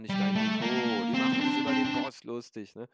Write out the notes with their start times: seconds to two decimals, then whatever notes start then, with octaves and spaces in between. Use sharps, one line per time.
0.09 G3
0.35 A3
0.62 A#3
1.14 C4
1.33 C4
1.41 D4
1.67 C4
1.85 D4